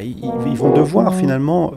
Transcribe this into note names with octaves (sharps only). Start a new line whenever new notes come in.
B2 A#3
A#2 E3 C4 F#4 G#4 A#4
F#3